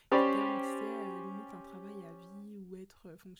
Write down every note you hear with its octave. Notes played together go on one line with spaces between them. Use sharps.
C#4 G4 C5 D5 B5